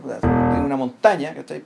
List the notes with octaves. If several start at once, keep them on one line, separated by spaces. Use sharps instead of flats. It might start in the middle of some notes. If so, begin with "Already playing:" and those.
E1